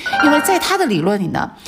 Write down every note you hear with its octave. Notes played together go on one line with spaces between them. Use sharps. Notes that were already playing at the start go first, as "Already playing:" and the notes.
F#6
G5
F6
A#5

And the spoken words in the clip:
因为在他的理论里呢，